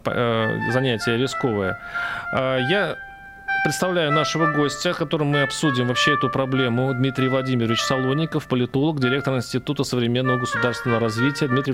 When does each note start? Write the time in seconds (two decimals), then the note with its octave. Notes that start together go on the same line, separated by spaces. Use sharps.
0.08 F5
0.40 A5
0.61 A5
0.70 G5
1.01 F5
1.32 E5
1.62 F5
1.94 F5
2.25 F5
2.56 G5
3.48 G5
4.10 E5
4.40 D5
5.33 A4
5.64 C#5
5.95 D5
6.56 F5
6.87 F5
7.18 E5
7.69 E5
7.79 D5
9.02 F5
10.25 D5
10.52 C#5
10.57 A#4
10.87 G4
11.18 A#4
11.49 D5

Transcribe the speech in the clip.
э, занятие рисковое. А, я Представляю нашего гостя, которым мы обсудим вообще эту проблему. Дмитрий Владимирович Салоников, политолог, директор Института современного государственного развития. Дмитрий